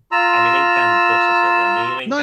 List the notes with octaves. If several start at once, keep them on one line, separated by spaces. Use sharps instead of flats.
F4 A#5 E6